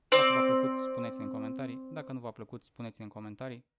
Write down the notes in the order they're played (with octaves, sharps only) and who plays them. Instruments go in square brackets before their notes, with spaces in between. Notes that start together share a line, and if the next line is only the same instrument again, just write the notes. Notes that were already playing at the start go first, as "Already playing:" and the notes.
[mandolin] C4 D5